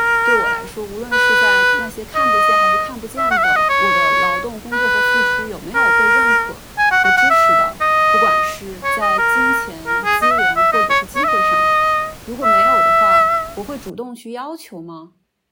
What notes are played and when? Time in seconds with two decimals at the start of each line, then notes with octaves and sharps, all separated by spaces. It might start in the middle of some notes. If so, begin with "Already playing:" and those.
Already playing: A#4
1.12 B4
2.15 D#5
3.18 E5
3.31 F#5
3.38 E5
3.44 F#5
3.56 D#5
3.69 C#5
4.73 B4
5.75 A#4
6.78 G#5
6.91 F#5
7.04 F#5
7.17 F#5
7.30 E5
7.81 D#5
8.84 C#5
9.01 D#5
9.19 A#4
9.87 A#4
10.04 G#4
10.22 D#5
10.31 E5
10.39 F#5
10.56 E5
10.73 D#5
10.90 C#5
11.16 C#5
11.24 E5
11.29 D#5
12.44 E5